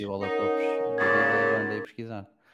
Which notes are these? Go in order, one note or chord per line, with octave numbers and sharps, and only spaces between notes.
C#4 D#4 A#4 F#5
A#2 C#3 G#6 A6